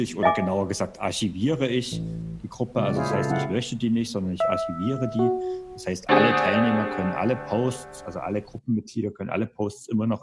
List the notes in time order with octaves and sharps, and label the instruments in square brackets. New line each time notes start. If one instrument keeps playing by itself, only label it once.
[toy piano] D#5 E5 G#5 D6
[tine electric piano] A1
[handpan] A#2 C#3 G#3 F#4 D5
E4 F4 G#4 C5 C#5 F5
C#3 A4 F5
C#3 F#3 C4 E4 F5 F#5
[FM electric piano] E5
F#4
[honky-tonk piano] D3 A3 C4 D4 G4 G#4